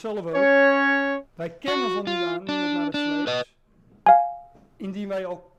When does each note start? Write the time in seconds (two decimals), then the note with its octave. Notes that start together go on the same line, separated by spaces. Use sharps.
0.34 C#4 C#5
1.68 F#4
2.07 F4
2.49 D4
2.94 D4
3.27 B4 D#5
4.06 F5 G#5